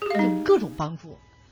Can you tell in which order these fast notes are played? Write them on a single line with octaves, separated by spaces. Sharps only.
G#4 G4 F5 D#5 D#4